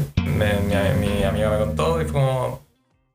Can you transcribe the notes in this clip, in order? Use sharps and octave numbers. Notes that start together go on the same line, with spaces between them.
F2 A#3
F2 F#3 A#3 C4
D#2 D#3 A3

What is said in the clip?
me, mi, mi, amiga me contó y fue como,